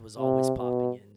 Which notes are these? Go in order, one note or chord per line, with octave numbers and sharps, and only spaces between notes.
C3
B2